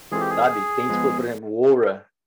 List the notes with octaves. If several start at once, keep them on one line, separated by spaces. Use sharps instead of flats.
E3 G#3 C4 F4 G#4 A4
G4
G#4
F3 G#3 B3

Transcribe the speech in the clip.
sabe? Tem, por exemplo, o Aura,